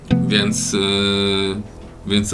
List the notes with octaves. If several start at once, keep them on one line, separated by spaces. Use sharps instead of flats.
C3 F3 A3 B3